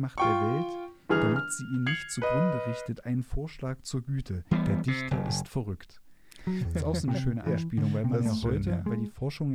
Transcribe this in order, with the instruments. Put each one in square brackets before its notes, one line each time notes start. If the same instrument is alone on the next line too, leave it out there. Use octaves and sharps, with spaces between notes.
[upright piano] F4 G5 C#6
G1 E3 G#4 F6 F7
F6
G#6 C7 C#7 F7 F#7
B4 D#5
[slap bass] E3 G3 A3 B3
C3
F#1
[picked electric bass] F#3
E2
C3
E3
D3
C3
A3
C2
G#3